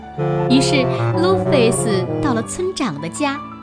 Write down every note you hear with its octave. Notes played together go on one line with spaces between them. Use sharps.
D3 F3
C#3
C3
A#2
A2 F#3
G#2
C3 F#3
C#3 F3
B2
A#2 D#3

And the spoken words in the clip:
于是路菲斯到了村长的家，